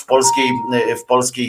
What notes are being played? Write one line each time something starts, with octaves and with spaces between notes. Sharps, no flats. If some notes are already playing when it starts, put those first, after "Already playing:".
A#5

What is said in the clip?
w polskiej, w polskiej